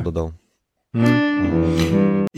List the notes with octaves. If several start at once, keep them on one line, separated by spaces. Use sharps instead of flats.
D4
E2
G2